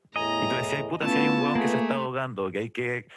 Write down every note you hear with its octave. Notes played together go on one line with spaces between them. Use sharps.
E2 A2 D#5 G#5 A#5
A3 B3 C#4 E4 F4 A5
A3 A#3 G#4